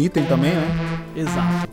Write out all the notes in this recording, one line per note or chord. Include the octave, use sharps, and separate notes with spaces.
E3
F3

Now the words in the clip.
item também, né? Exato.